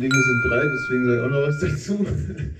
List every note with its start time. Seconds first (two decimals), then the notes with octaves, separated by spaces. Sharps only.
0.11 F6 D7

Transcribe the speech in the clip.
Dinge sind drei, deswegen sage ich auch noch was dazu.